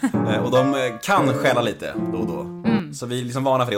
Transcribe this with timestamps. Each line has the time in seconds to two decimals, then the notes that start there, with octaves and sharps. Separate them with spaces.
0.14 G2 A#2 D3 F#3 G#3
0.55 D5 F5 C#6 D6 G#6
1.17 C#3 A3 D4 C5 C#5
1.94 A2 F3
2.21 F3
2.64 D#2 A#2 F3 G3 A#3